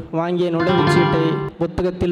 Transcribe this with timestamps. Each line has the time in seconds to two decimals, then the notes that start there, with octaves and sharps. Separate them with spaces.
0.60 F4
0.69 G3
0.78 D3
0.87 F4
0.96 G3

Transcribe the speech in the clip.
வாங்கிய நுழைவுச்சீட்டை புத்தகத்தில்